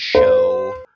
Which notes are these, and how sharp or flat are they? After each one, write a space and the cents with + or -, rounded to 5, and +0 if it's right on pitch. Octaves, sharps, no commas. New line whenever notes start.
C5 -30